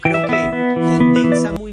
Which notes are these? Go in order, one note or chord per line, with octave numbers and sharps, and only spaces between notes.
E3 G5
E5
D5
B3 E5
B3
E3
B3
B4
E3
D5